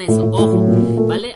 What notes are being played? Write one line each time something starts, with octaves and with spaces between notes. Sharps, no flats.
A2
A2
A2
F#3
A#2
A#2
A3